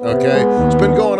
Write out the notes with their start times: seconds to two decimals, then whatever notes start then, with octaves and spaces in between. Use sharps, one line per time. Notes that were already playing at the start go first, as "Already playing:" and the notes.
Already playing: B3
0.09 C3
0.33 G#3
0.57 D#2
0.81 D3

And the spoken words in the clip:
okay? It's been going